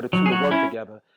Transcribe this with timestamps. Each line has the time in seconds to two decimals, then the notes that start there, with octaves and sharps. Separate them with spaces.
0.13 F#3
0.26 G#4
0.31 F#3 F#4
0.51 C#4 E4